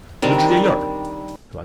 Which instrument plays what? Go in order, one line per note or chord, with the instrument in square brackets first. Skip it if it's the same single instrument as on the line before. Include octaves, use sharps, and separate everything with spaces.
[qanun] D#3 G3 C4 D4